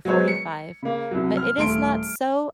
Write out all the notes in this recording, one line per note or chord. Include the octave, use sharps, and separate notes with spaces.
F#3 G#3 B3 C5 C#5
C#7
C#3 A#3
C2 F#3
F6
D#1 A3 C6 D7